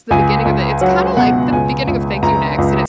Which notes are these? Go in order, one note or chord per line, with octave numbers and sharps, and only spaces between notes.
C#2 G#5
C#2
F#3 F#5
B2 F#5
C#2 G#5
C#2
C#2 A#5
C#2